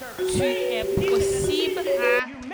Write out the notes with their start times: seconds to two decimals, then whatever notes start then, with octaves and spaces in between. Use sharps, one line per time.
0.19 F#4
0.39 C#5
0.60 B4
0.81 G4
1.03 G4
1.44 F#4
1.87 C#5
2.02 B4